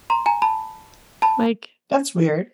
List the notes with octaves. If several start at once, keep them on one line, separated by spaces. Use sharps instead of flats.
A#5 C6
G#5 A#5
A5 B5
A5 B5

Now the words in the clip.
like that's weird.